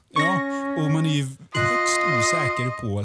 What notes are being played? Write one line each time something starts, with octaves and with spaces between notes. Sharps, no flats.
C#4 C#6 A#6
F4 D#5 C6 F#6